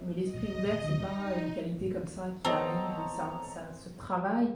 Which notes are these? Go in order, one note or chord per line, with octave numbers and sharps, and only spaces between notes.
D#5
D#4
E3 B3 C4 A4 C#5 D#5 A#5